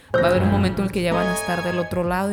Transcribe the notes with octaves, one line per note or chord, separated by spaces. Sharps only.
D2 A#2 C#3 F3 C5 E6 G6 A#6
A3 C#5 D#5 G#5 A#5 D#6 G#6